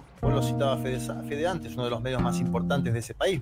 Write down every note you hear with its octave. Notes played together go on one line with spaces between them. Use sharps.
B2 A#3 B3 D#4
F2 G#3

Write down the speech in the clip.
vos lo citaba Fede, Fede antes, uno de los medios más importantes de ese país,